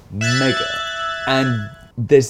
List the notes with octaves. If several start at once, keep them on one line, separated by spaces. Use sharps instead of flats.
E5 F#6 G#6 A6